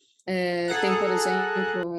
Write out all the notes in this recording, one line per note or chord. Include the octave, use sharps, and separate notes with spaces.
G#4 A4 F#5 A#5 F#6